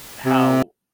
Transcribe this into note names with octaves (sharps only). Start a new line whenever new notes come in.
C3